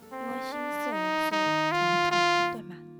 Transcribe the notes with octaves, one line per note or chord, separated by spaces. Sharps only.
C4
D4
D#4
D#4
F4
F4